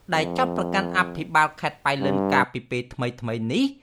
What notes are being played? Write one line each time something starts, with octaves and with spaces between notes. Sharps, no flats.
F2
G2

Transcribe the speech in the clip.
ដែលចាប់ប្រកាន់អភិបាលខេត្តបៃលិនកាលពីពេលថ្មីថ្មីនេះ